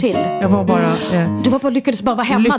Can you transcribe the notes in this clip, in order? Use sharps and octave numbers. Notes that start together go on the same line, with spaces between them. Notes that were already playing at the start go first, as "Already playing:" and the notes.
D2 F#4 D#5 F5
G2 A#2
A3 B3 D#4 F4
D#4
G#2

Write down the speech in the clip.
till? Jag var bara... Eh, Du var bara, lyckades bara vara hemma där?